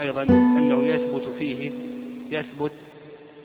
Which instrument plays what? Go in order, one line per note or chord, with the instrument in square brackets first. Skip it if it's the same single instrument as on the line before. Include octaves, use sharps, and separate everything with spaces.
[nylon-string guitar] B3 A4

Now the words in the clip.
أيضا أنه يثبت فيه يثبت